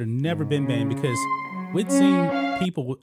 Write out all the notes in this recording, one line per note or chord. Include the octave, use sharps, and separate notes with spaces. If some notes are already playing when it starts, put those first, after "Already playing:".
G#2
C#3
C6
F#3
C#4
F5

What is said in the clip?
have never been banned because we'd seen people